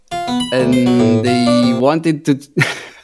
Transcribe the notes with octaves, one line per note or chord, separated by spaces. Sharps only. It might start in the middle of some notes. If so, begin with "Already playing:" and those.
F4
B3
B5
D2
C5
F#3
A2
F4
D4
C3